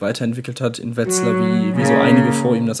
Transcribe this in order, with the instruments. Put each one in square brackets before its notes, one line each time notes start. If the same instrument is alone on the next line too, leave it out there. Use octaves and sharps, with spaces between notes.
[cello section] F#3 [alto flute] F#4
[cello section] C#3 [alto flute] A#3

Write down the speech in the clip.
weiterentwickelt hat in Wetzlar, wie, wie so einige vor ihm das